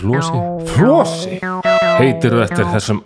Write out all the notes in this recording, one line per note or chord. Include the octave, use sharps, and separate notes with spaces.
E3
F3
E3
D#3
E3
F#3
F#3
F#3 E5
F#3
F3
E3
F3
F3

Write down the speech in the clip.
Flósi Flósi? Heitir þú eftir þessum